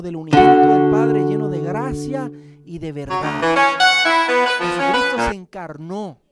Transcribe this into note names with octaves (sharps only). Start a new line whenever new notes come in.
D3 F#4
F#3
D2
E3
C#4
F#5
E4
B3
B4
F3
C#4
B4
A#2